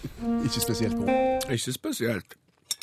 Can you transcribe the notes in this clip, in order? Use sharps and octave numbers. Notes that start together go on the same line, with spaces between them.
A#3
C4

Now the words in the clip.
Ikke spesielt god. Ikke spesielt.